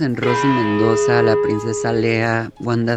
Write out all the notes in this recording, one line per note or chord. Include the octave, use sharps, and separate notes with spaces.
G#4 B5